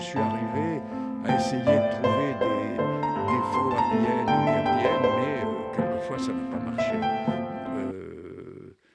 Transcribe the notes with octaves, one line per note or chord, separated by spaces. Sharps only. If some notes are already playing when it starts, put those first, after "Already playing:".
Already playing: F3
A2 A5
A2
C4
F3 G5
A2 D5
A2 C5
C4 C5
D3 C5
A#5
G2
C6
G2 C6
A5
A#5
A3
A5
D3 G5
E5
G2 G5
C5
G2 C5
A3
F3
C4
A#2
E5
A3
G5
F3
C4